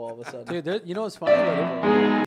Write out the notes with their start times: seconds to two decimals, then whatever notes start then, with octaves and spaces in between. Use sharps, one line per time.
1.27 F2 D5 E5
1.83 G#3 B3 D#4 G#4